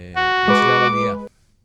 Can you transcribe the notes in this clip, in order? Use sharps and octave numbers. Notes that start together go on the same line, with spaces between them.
F#4
G#3 B4 D6